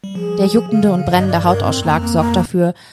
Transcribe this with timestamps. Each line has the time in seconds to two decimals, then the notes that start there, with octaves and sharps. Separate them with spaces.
0.04 G3
0.15 F3 G#4
0.72 D3 F5
0.86 D3
0.99 D3
1.14 G2 D#5
1.27 D5
1.46 A#4
1.64 C4
1.77 G2
1.82 F2 A#3
2.01 A#3
2.20 A#3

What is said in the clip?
Der juckende und brennende Hautausschlag sorgt dafür,